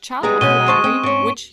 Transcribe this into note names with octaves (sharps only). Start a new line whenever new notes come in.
G3 G#3 B3 G#4 A#5
B2 A3 B3 C#4 D#7 G7
D2 C5 A5 C#6 D#7 G7
C4 G5
G#2 C#4 D7